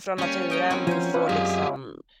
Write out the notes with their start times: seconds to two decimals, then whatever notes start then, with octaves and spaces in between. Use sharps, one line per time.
0.18 G3 A#3 C#4
0.50 D#5 G5 A#5
0.70 C4 E4 F#4 A#4 G5
0.87 F3 C5 G#5
1.14 F4 B4 D5 E5
1.29 F#2 G#3 G4 G#4